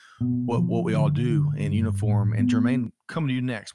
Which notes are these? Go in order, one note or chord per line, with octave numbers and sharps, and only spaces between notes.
B2
F3
D3
D3
G2
A2
B3